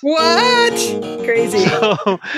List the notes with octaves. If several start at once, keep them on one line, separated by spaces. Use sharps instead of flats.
G#2 A#3
D#3 F#3
F2
C#3 F3
G#2
D#3 F#3
F#2
C#3 F3
G#2 B3
D#3 F#3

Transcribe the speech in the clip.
What? Crazy. So,